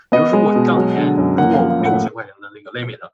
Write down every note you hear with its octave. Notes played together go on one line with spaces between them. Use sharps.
B3 D#5
G#3
B2
F#3
D3
F#2
A#3 F#5
F5
F3
F5
A2
F#5